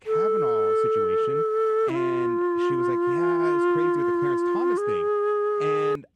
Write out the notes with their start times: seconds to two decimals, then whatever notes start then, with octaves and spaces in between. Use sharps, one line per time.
0.07 A4
1.89 E4
1.95 F4
4.78 G#4